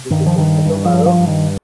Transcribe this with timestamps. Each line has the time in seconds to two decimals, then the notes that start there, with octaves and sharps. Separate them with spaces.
0.10 G2 D#3
0.26 F3
0.38 G2 D#3
0.65 G2
0.85 F3
0.93 G2
1.06 F3
1.20 G2
1.27 D#3